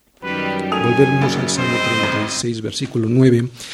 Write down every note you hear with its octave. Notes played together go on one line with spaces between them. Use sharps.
F#2 D#3 G3 G4 B4
D#3 A3 G#5 D#6 F7
A#1 C#3
G1 C4 C5 D#5
A1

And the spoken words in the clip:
Volvemos al Salmo 36, versículo 9,